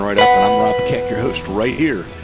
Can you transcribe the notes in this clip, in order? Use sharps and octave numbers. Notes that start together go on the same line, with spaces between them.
B4 F#5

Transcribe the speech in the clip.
right up, and I'm Rob Keck, your host, right here